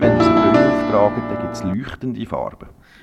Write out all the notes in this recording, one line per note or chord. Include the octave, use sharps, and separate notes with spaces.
A#1 A#2 G3 D4
E4
E4
D4